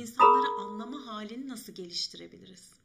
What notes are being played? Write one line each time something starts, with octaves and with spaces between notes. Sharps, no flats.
G#4 A#4 A#5 B5 D#6